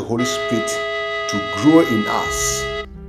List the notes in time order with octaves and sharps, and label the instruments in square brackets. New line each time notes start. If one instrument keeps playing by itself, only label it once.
[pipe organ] G#4 E5